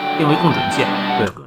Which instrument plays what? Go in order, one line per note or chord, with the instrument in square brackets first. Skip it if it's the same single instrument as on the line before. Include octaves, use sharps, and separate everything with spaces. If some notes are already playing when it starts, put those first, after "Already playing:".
Already playing: [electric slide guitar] D3 F#3 G5
E2 A5
G5
B2 G3 B3 D4 A5
A5
F#5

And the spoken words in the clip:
定位更准确。对，